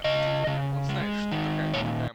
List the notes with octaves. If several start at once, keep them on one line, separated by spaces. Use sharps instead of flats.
C#3 D#5
C#3
G#3
D#3
A#2 C#5